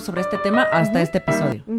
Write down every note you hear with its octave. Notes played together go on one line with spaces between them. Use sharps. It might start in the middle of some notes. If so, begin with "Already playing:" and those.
Already playing: G2
D5
D5
D#5
E5
D#3 G3 A#3 E5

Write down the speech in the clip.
sobre este tema hasta este episodio.